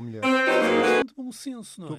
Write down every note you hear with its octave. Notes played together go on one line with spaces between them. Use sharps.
C4
F#3 B3 D#4 G4 C5
G#2 F#3 A#3
E3 D#4 F#4 A4 B4